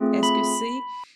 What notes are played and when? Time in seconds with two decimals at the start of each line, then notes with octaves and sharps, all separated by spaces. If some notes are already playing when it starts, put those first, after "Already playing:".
Already playing: A3 C4 F4 G#4
0.23 B5